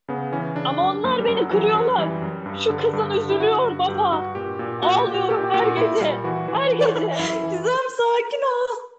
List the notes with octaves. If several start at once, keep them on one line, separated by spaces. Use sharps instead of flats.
C#3 B3
E3 C#4
C#3 D4
F#2
F#2 A#3
G3
F#2
F#3
E3 F#3
F#2
E3 G3
F#2
G2
D3
G2
D3
E4
D3 F#4
G2
G2 G4
G2 F#4
A#2 G4
A#2
A#2 F#4
G4
A#2
F#4
A#2 G4
A#2 F#4
A#2 E4
A#2 G3
E3 F#4
E3
E3
E3
F#2 E4
E3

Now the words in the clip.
Ama onlar beni kırıyorlar. Şu kızın üzülüyor baba. Ağlıyorum her gece. Her gece. Gizem sakin ol.